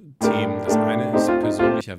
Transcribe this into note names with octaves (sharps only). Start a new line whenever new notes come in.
A2 A3 D4 G4 A#4
A2 A3 D4 G4 A#4
A3 C4 D#4 G4 C5
F4
D#4
A3 C4 F4 G4 C5